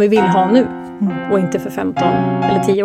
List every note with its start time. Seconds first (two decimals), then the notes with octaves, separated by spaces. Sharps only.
0.16 F3 C4 F#5 A#5
1.07 F3 C4
1.96 C3 F#3 C#4 F5 G#5
2.42 F5 G#5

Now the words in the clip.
vi vill ha nu mm. och inte för 15 eller 10